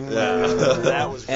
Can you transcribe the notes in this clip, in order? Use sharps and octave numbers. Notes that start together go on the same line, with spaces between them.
B3 A4
E3 C5
F4